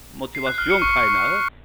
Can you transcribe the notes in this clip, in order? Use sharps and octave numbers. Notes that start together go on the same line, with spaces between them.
C7
F#6
F6
C#7
C#6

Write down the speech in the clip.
motivasyon kaynağı,